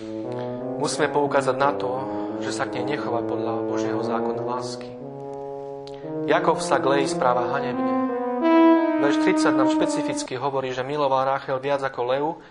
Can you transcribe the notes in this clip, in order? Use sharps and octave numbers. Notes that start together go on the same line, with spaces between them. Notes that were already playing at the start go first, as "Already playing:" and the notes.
Already playing: A2
B2
C3
C#3
C3
G2
G#2
A2
G#2
A2
A#2
B2
C#3
D#3
F3
E3
F3
B3
C4
B3
E4
D#4
D4